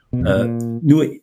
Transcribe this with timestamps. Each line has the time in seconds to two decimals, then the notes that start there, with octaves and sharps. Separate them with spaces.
0.13 B2
0.21 E2
0.28 C3
0.36 A#2